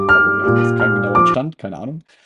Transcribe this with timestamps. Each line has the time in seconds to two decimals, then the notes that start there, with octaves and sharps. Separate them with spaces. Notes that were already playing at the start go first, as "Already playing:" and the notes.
Already playing: G2 G3 D6
0.09 F6
0.44 A#2 G3
0.80 F6
1.15 F3 D6